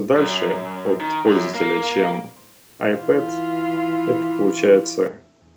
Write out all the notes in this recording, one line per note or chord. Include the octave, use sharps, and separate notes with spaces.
F#2
D#3
F#2
A#3
E3 F4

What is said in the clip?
дальше от пользователя, чем iPad, это получается